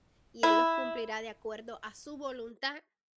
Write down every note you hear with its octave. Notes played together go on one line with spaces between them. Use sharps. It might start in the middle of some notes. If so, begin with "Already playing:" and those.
E4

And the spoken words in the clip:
y Él los cumplirá de acuerdo a su voluntad,